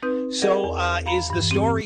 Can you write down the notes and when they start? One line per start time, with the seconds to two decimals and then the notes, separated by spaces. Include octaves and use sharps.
0.03 C4 D#4 B4 G6
0.42 G#4 A#4 D5 D#5 F#5
0.64 E2
1.06 F5 A#5 B5
1.30 G2 E3
1.51 C4 G4